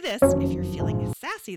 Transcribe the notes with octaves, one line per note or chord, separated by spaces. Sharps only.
F#1 F2 D#3 F#3 C#4
A#1 G#2 F3 G#3